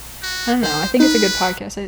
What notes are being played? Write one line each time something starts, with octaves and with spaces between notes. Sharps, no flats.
F#4
D#3 C5
D#4 B4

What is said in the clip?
I don't know. I think it's a good podcast.